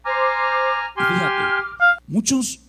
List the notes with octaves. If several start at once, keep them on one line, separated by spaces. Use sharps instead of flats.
C5 G#5 A#5 D6 F6
G4 G#5 C6 D6 F6
F5